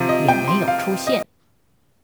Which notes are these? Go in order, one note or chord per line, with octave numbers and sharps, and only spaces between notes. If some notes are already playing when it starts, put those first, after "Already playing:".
Already playing: C3 F3
D#5
G5
C6
F5
D#5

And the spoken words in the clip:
也没有出现。